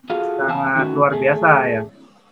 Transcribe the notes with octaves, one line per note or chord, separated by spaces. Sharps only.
F4 F#4 G#4 A4 F5
E2 F5 G#5 A5
D#3 A3 C#4 F#4
A3 G#4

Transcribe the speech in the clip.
sangat luar biasa ya.